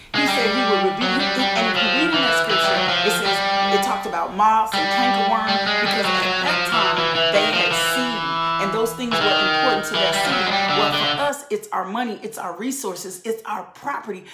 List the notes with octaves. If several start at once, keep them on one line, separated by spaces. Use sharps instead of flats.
G#3
G3
F#3
G3
G3
F#3
F3
E3
E3
G3
F#3
F3
G3
G3
G3
G#3
G3
F#3
F#3
F3
E3
E3
E3
D#3
F3
E3
E3
D#3
E3
G3
F3
F#3
G#3
G3
D3
D3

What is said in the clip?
He said he will rebuke. He, he, and if you read in that scripture, it says it talked about moths and cankerworm because at that time they had seed and those things were important to that seed. Well, for us, it's our money, it's our resources, it's our property.